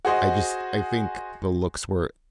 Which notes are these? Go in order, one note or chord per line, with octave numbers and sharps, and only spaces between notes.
F#4 G#4 C5 D#5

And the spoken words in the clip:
I just I think the looks were